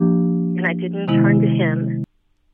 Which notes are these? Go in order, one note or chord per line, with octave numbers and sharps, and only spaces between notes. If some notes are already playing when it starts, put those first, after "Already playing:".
Already playing: F3 A#3 D4 G4
C3 D#3 G#3 B3 E4